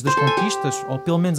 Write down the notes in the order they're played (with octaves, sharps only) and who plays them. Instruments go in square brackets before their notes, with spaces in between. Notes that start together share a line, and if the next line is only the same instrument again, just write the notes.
[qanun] C5
A4
G#5
G4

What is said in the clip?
das conquistas, ou pelo menos